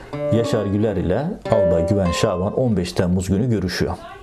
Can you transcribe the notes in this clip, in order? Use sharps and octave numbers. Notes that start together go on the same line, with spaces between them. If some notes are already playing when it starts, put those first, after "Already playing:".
D3
C#4
G3
C5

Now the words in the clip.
Yaşar Güler ile Albay Güven Şaban 15 Temmuz günü görüşüyor.